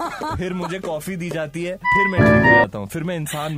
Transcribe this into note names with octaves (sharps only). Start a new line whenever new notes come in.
B5
A1 D2 D5 G#6
B3 F4 D5 A#5